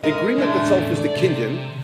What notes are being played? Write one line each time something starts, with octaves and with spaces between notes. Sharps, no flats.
G#3 A#4 D#5
A2 G#3 A3 D4
E2 A2
D5
C3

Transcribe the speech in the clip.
The agreement itself is the kinyan,